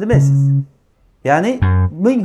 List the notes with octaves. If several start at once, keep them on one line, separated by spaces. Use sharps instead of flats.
C#3
F#2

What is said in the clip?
demaysiz. Ya'ni ming